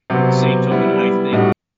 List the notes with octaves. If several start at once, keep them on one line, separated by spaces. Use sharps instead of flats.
C3 F#3 B3
G3 B3 E4
A2 G3 D#4 F#4